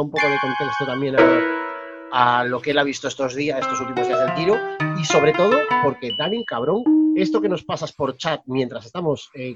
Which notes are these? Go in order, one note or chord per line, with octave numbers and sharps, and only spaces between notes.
G#5 C6 C#6 F#6 G6 A6 C7 D7
E4 A#4 B4 C#5
C4
F#4
E5
F3
G4
D#3
F4
F4
A4
B3
F#7
D#4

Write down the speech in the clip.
un poco de contexto también a, a lo que él ha visto estos días, estos últimos días del Giro, y sobre todo porque Dani, cabrón, esto que nos pasas por chat mientras estamos eh,